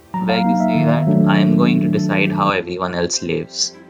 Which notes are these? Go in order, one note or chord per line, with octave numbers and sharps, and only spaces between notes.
F#3 A#5
F5
A#3 D#4
E5
D#3
F#3 A3 D4